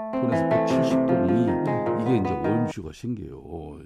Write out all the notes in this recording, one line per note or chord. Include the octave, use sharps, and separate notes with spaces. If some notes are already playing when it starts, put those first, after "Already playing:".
Already playing: A3
C4
E3
A3
C3
C3
F3
F3
D#3
G#3
A#2
B3
B3
D#3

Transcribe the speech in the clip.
톤에서 170톤이 네. 이게 이제 오염수가 생겨요.